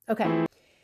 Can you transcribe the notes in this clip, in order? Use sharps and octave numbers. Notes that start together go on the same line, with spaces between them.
E3 F3 A3 C4 E4 G#4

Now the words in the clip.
Okay.